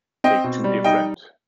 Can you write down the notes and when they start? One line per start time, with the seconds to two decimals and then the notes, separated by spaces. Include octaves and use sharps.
0.24 C4 D#5 G5
0.44 B2
0.64 G3
0.84 D#4 D#5 G5